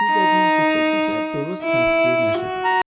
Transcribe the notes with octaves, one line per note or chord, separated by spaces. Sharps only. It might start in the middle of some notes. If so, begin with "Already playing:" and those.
Already playing: A#5
D#4
E4
F#4
A#5